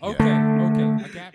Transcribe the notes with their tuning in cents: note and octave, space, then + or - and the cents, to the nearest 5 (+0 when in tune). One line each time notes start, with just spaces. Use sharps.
D3 +10 A3 +0